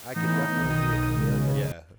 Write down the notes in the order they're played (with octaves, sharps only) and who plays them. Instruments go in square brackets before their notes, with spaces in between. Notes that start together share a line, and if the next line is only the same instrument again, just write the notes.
[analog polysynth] A2 E3 B3 [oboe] D#4
[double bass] B1 D#3 [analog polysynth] D#6
[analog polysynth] C#3 G#3